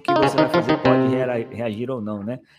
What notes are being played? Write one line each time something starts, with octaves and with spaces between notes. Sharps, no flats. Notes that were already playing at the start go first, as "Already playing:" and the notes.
F4
D#4
C#3 C#4
D#3 D#4
F3 F4
D#3 D#4
C3 C4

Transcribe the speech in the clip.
que você vai fazer pode reagir ou não, né?